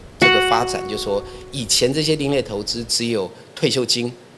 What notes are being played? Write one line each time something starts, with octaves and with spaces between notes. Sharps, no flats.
F#4 F#5